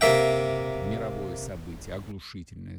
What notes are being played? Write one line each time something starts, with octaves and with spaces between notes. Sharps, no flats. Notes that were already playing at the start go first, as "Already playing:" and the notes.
C3 A#3 E5 G5